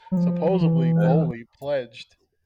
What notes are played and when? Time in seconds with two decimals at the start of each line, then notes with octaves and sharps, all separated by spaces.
0.12 F#3
0.17 F3
0.61 E3